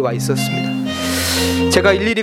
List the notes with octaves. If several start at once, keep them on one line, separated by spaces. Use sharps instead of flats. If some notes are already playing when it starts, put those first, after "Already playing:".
Already playing: C3 G#3 C4
F5
F2 F3 C4 D#5
A#4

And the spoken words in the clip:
와 있었습니다. 제가 일일이